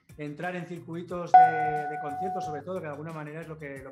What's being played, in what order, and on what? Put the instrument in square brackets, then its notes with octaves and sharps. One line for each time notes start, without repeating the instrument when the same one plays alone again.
[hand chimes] F#5